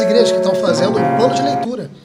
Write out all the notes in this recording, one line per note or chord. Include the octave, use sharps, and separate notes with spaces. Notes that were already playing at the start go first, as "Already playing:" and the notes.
Already playing: A3 C#5
F#3
A#2
C3
C3
C#3 F5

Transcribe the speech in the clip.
igrejas que estão fazendo um plano de leitura.